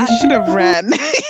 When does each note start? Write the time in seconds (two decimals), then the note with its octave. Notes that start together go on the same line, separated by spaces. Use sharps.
0.08 A#3 F5
0.21 C#4 F5
0.33 E5
0.46 E4 F5
0.58 F4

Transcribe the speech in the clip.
You should have ran.